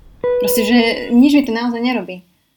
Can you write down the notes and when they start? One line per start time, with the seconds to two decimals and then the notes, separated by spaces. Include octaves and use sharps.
0.24 B4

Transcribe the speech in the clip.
Proste, že nič mi to naozaj nerobí.